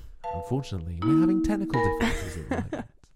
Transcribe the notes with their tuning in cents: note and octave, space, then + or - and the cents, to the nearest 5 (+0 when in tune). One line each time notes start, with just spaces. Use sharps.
B4 +0 F5 -25 A5 +0
A#3 +25 E4 -45
A#4 +0 G#5 -15 B5 +0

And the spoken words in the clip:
Unfortunately, we're having technical difficulties at the moment.